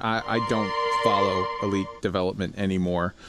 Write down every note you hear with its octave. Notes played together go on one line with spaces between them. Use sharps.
A#4 D5 C6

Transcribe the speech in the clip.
I I don't follow elite development anymore.